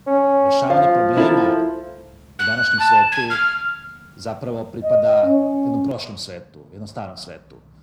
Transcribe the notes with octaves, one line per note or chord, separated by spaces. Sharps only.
C#4
F3 F5
E4 A4 A#4
F#6
A5
G#6
F6
D#5
C#4